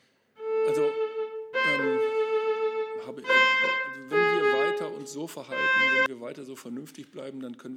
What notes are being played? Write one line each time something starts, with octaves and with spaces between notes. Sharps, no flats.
A4
C5
A4
C5
G#4
G#4
C5